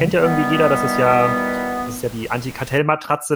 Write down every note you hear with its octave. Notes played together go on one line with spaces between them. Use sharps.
B2 D#3 E3 G3 B3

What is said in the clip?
kennt ja irgendwie jeder, das ist ja das ist ja die Antikartellmatratze.